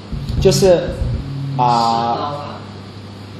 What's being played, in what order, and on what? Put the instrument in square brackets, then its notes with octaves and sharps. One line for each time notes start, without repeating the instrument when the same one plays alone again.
[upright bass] C#3
B2
C#3
D#3
C#3
B2
C#3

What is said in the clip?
就是啊，